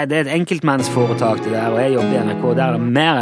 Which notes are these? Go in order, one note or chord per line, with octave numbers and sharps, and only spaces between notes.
B2 E3 F3 C#4 A4 D6
F#4 G#4
E3 G#3 D#4 F#4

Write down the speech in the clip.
det er et enkeltmannsforetak, det der, og jeg jobber i NRK. Der er det mer